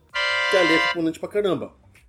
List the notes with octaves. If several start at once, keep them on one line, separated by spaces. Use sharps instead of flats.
C5 D5 F5 B5 C6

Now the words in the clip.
que ali é componente pra caramba.